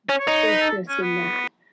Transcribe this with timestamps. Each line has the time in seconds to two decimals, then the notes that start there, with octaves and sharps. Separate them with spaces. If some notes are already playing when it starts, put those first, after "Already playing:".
0.09 C#4
0.19 C#5
0.28 D#4
0.47 B4
0.60 A4
0.88 C#4
1.02 B3